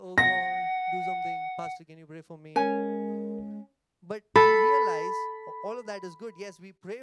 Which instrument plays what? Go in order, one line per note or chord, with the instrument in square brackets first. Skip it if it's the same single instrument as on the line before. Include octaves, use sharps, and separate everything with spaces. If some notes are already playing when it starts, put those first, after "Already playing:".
[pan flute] F#5 [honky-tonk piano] A#6
[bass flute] G#3 [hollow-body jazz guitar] C#4 [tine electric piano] A#4 [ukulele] G#5
[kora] A4 [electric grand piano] B5